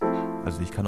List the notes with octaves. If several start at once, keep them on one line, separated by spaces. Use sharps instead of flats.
F3 A3 C4 E4 A4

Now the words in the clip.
also ich kann